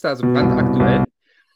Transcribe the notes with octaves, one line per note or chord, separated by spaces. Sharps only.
B2
C2
C2
C2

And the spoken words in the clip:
Also brandaktuell,